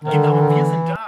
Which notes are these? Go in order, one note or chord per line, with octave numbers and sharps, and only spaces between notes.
D3 D#3
E3
D#3
E3